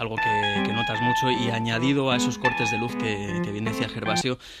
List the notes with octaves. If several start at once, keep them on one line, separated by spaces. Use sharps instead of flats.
E3 A5
G#5
G3 C4
G#5
E3 A5
G3 C4
E3
G#3 B3
A5
E3 G#5
G#3 B3
F3
A3 C4
F3 G5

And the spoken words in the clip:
algo que, que, notas mucho y añadido a esos cortes de luz que, que bien decía Gervasio,